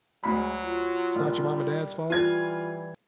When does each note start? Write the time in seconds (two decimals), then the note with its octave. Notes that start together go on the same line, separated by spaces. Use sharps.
0.24 D2 F#3 G#3 B5
0.62 F4
1.16 A#1 G3
2.10 E3 G3 F4 G#6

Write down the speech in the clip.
It's not your mom and dad's fault.